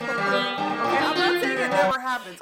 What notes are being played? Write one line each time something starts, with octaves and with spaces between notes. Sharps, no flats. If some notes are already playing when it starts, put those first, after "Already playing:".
A#3
G3
B3
G2
A#3
A2
D#4
F4
C4
B3
F#3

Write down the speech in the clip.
Okay, I'm not saying it never happens.